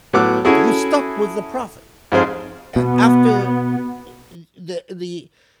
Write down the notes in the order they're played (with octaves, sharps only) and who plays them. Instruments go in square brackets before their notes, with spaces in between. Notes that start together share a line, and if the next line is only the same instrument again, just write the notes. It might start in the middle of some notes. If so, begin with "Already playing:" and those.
[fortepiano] A2 F#3 B3 F#5 D6 E6
C#4 E4 F#4 G#4 A4
F2 G#2 G#4 C5 F5
[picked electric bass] B2 [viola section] B3